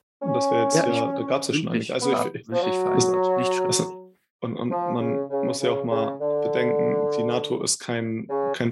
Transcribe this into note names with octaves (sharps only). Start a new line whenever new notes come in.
C#4
B3
F3
F#3
F3
C#3
C#3
C#3
C#3
D3
C#3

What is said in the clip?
Und das wäre jetzt Ja, ich, ja, da gab es ja schon einige. mündlich, Also ich, ich mündlich das, vereinbart, nicht das, schriftlich. Und, und man muss ja auch mal bedenken, die NATO ist kein, kein